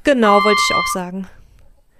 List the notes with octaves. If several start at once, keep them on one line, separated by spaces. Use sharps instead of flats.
C6 D6